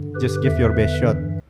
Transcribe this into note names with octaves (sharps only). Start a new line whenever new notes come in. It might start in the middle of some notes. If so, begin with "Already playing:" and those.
Already playing: G2 D3
G4 B4
E2 D3 B4 E5
B4 E5
G2 E3